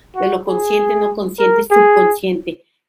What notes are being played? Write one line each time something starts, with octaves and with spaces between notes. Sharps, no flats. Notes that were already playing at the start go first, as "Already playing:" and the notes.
F#4
G#4
A#4
G#4